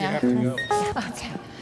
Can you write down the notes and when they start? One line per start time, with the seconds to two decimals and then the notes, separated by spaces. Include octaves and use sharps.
0.23 B2
0.58 A#6
0.71 G#4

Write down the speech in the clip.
you have to go. Okay.